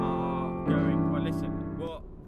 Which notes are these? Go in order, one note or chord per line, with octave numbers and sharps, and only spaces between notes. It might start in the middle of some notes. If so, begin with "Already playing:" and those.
Already playing: C3 F3 A3 D6
G2 E3 A3 C#4